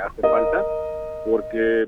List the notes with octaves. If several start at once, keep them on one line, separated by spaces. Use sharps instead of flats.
A#4 D#5 D#6